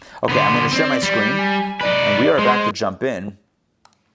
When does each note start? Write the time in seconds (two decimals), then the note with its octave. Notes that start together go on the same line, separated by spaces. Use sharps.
0.29 D3 B3 C5
0.73 C4 D5
1.03 G3
1.39 G#5
1.81 D#4 B4 D5
2.39 G#3 C5